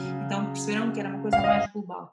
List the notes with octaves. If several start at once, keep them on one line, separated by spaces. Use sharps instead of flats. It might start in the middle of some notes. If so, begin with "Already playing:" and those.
Already playing: C#3 F#3
F5
D#5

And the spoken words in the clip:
então perceberam que era uma coisa mais global.